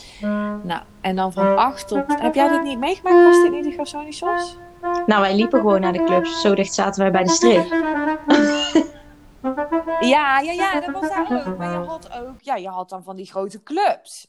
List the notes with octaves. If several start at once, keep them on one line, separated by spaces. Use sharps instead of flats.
G#3
G3
C#4
D4
D#4
E4
F4
F4
F4
F4
E4
E4
F4
E4
F4
E4
F4
E4
F4
E4
E4
D#4
D4
D#4
D4
C4
D4
E4
E4
E4
D4
C#4
D#4
E4
B3
F#3
F3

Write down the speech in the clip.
Nou, en dan van acht tot. Heb jij dit niet meegemaakt? Was dit niet de Garsonisos? Nou, wij liepen gewoon naar de clubs. Zo dicht zaten wij bij de strip. Ja, ja, ja, dat was daar ook. Maar je had ook, ja, je had dan van die grote clubs.